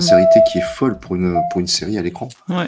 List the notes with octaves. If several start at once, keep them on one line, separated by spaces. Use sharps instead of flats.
E5
F5